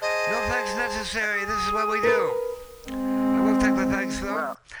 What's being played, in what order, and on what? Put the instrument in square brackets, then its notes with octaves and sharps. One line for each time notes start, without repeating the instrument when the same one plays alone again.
[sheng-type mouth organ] G#4 C5 A5 [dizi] D#5
[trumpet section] G#4 D#6
[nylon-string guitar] A#4 B4
[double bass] G#3 C4